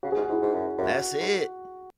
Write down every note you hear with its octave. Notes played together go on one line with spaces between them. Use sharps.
C#3 F#4
G#4
G#2
F#4
G#2
E4
G#2
F#2
F#2 F#4
G#2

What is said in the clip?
That's it.